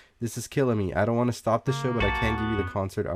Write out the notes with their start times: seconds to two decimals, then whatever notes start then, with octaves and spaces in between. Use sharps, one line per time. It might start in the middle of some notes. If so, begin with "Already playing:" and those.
1.67 C#3 A#3
2.00 B1 F#4 A5
2.23 D2
2.37 B3
2.58 F#2